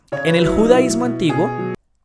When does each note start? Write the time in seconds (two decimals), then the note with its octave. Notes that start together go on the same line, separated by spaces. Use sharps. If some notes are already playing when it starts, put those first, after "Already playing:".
0.12 C#3 C#5
0.27 B4
0.41 F#3 E4
0.56 D#4
0.71 B2 E4
1.00 B2
1.29 B2 G#4
1.58 F#3